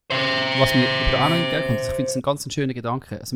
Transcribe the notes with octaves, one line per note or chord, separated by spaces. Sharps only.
C5 E5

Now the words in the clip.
Was mir eben auch noch entgegenkommt, also ich finde es ein ganz schöner Gedanke, also